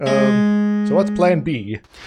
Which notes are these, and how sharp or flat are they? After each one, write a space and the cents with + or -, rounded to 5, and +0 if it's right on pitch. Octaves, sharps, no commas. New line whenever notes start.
G#3 +0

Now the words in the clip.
Um, so what's Plan B?